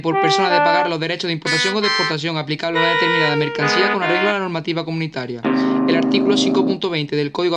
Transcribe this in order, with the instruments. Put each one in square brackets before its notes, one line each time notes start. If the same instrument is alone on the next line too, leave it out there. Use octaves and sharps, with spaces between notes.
[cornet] G4
D4
[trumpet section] B3
G4 A4 C6
[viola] A#4 [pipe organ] B4 A#6
[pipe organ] G#3 B3
[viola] D#4 F#4 [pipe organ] F4
[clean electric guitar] D#2 C3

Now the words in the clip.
por persona de pagar los derechos de importación o de exportación aplicable a una determinada mercancía con arreglo a la normativa comunitaria. El artículo 5.20 del Código